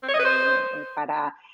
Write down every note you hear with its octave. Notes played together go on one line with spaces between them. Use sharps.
C4
C#5
D#5
B4
C5